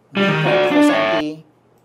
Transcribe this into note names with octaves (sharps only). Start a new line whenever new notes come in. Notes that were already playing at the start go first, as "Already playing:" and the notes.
G3
D#3
F#4 D5
D4
C#5 E5